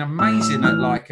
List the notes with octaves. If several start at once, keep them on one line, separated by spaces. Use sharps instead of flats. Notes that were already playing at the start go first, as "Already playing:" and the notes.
A2 E6
E6
E3 F6